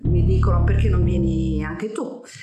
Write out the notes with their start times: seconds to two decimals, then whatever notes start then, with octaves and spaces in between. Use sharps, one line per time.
0.05 D1
1.02 C2